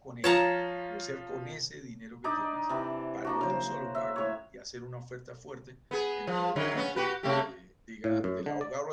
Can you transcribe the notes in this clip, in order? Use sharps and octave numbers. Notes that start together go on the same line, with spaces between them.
F3 F4 C#5 A5 A#5
D4 D#4 D5
C3 E3
A#3 D4 F#4
C#3 C5
E5
A2 C#5
B3 G#4
F3
F#2 D3 F#3
B3 C#4
F#4 G4 B4
C3 A3 G4
A2
F#2
D3
D5